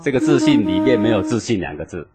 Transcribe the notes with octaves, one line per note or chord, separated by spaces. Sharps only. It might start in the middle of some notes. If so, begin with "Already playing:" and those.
D#4
F4
D#4
D4
D#4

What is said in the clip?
这个自信里面没有自信两个字。